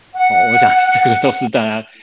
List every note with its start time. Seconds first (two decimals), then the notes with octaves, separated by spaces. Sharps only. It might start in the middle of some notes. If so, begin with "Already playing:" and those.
0.14 F#5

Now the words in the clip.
哦，我想 这个都是大家